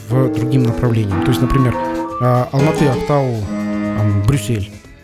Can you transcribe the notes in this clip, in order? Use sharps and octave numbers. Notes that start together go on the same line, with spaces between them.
D#3 A4 C#5
E2
E2 G2 E3 G5 F6
C#6
E4 C5 A#5
D6
D#3 G#4 B4 C#5 D#5
C4 D4 A#4
G#4 A4
G#2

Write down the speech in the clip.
в другим направлениям. То есть, например, Алматы, Актау, там, Брюссель